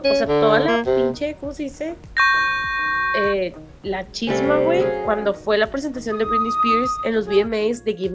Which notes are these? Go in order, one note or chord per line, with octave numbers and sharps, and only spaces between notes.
C#4
D3
A#3
C3
C#6 G6 A#6
C3 G3 A3 C#4
F#3 G#4 F5
D#6
G#4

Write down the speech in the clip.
O sea, toda la pinche. ¿Cómo se dice? Eh, la chisma, güey, cuando fue la presentación de Britney Spears en los VMAs de Give